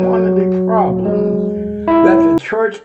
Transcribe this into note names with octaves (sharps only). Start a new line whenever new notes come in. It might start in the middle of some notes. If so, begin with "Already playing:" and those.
Already playing: F#3
G#3
E4